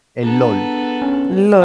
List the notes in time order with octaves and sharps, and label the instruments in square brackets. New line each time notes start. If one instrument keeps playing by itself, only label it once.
[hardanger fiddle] B3 A4 [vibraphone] D4 G#4 A#5
[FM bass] C#4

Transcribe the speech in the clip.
El LOL. LOL.